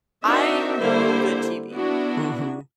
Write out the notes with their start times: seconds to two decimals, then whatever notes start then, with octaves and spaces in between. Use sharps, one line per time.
0.24 C4 D4 D#4 F#4 A#4 E5
0.81 D3 G3 A#3 E4 C5
1.73 B3 D4 E4 F#4